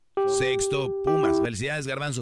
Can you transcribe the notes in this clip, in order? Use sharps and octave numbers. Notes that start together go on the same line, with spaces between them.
G4
G4
E4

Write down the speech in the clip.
Sexto, Pumas. Felicidades, Garbanzo.